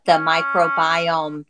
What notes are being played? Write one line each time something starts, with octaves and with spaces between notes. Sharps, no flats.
C#4